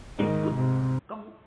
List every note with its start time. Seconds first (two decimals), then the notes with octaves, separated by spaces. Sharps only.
0.19 G#2 D#3 G#3
0.55 C3